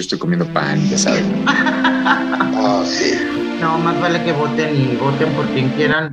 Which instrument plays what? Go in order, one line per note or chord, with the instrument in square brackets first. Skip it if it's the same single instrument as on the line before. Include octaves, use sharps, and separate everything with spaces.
[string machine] E3
E3 G3
F3 A3
C4 E4
D4 F4
A#3 D4
A#3 D4
A3 C4
A3 C4
A3 C4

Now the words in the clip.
estoy comiendo pan, ya sabes. Ah, sí. No, más vale que voten y voten por quien quieran.